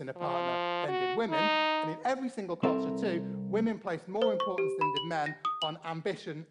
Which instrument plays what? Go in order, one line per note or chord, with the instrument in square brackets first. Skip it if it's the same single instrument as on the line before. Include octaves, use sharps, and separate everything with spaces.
[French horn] F3
F#4
D#4
[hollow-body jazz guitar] C2 C4 A4 A#4 E5
[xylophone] C5
C#6
G4
B5
F#7
A#6
D#6
F#7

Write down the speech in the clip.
in a partner than did women. And in every single culture, too, women placed more importance than did men on ambition